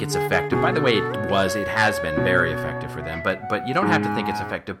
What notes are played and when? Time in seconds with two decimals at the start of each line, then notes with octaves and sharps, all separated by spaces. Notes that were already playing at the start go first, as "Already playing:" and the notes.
Already playing: D3
0.10 G#4
0.31 G#4
0.52 B2 G#4
0.72 A4
0.93 A4
1.13 C#5
2.17 B2
3.00 E5
3.41 F#5
3.82 G#2 G#5
4.02 G#5
4.23 G#5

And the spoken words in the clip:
it's effective. By the way, it was, it has been very effective for them, but but you don't have to think it's effective.